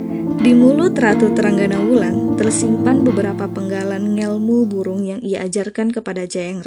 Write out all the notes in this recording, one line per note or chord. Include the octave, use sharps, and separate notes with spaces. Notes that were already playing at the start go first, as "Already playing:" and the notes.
Already playing: F3 A3 C4 E4
E3
D4
E3
A3
C3
E3
A#3
F4
E3
E4
E3
A#3
A2
D4
E3
A#3
A2
F3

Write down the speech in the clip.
di mulut Ratu Teranggana Wulan tersimpan beberapa penggalan ngelmu burung yang ia ajarkan kepada Jayang